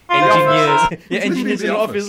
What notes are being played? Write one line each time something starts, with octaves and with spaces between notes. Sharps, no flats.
F4
C5
E4
A#4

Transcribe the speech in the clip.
Engineers, yeah, literally engineers The in the Office.